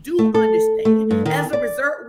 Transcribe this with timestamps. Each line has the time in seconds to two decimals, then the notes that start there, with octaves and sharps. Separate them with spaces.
0.19 A3
0.34 A4
0.85 A3
1.11 G2
1.26 D#3
1.53 D5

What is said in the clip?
do understand. As a result,